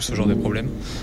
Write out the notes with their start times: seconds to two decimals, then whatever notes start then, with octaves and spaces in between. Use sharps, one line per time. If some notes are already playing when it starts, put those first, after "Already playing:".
0.09 B2
0.14 F#2
0.20 G2
0.25 G#2
0.31 A#2